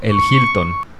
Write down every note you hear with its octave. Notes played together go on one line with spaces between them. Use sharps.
C#6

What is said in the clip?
el Hilton.